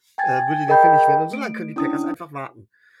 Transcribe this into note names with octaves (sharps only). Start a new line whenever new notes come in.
G5 G#5 G#6 A6
G#4 A#4 D#5 G5 B5 G6
A3 D7
C#4 D4 E4 D#6